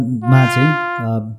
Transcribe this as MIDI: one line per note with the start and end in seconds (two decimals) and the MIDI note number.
0.23 1.04 65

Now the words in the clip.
मा- चाहिँ